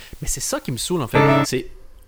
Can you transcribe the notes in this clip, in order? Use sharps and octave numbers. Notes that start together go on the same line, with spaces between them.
C#3 D4 D#4 A4
E5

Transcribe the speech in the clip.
Mais c'est ça qui me saoule, en fait. C'est.